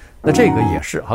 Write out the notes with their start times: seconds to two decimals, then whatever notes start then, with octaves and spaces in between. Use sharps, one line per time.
0.24 F#2 D#3 F#3 F5
0.36 F#5
0.48 A#5
0.60 G#5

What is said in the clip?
那这个也是啊。